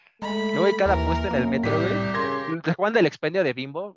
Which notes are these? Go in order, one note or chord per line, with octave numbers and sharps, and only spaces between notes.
G#3 A3 B5
D#2 E3 A#4
F#2 A#3
C2 A2 G3 G4 B6
C#3 A#4 C6 G#6 A#6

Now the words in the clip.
Luego hay cada puesto en el metro, güey. ¿Te acuerdan del expendio de Bimbo?